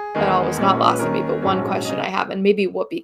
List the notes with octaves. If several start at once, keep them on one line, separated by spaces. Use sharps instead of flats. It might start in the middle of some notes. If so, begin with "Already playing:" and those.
Already playing: G#4
E2 D#3 G#3
A#1 A#2 G#3 C#4
B4
D#2 D#3 A#3 C#4 A#4
A#1 G#2 F#3 C#4
C#3 D#5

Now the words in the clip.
it all was not lost on me, but one question I have, and maybe Whoopi